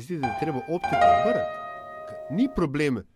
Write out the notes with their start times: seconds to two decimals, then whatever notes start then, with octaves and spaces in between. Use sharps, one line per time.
0.23 G5
0.84 G5
0.93 F5
1.01 D#5